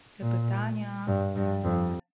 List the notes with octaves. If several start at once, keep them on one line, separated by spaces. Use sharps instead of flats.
A#2
G2
G2
F2